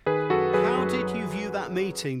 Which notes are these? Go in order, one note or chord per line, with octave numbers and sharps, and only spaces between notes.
D#3 G#4 B4
F#2 F#4 A4
F#3 G#4 B4
F#2
F#3